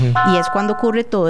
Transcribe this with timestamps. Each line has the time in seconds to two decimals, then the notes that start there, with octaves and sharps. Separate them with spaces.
0.15 F#5 C6 E6 F#6 A6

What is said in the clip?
Y es cuando ocurre todo